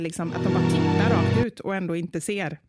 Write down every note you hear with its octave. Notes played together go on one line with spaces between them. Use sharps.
G2 B2 E3 F#4 A#4 A5